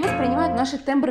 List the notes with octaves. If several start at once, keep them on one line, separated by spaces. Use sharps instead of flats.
F2 C#4